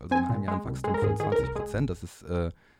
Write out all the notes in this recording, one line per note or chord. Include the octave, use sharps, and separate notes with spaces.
C4 G#5
A#2
G#3
C2
G#3 G#4
A#4
G#2 G#4
D#3 G#4
A#4
C2
A#4
G#3 G#4
G#1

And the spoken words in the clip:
Also in einem Jahr ein Wachstum von 20 Prozent. Das ist äh,